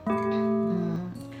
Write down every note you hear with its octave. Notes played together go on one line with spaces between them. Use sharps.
A3 G4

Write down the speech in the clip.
嗯